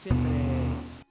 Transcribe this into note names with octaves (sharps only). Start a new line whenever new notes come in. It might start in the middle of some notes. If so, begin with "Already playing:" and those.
D#2 B2 B3